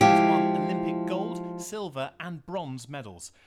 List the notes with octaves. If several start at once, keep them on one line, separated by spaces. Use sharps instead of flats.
F3 G#3 E4 G4